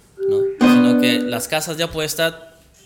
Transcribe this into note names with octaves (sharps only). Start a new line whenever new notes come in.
G4
B3 D4 C5 D#5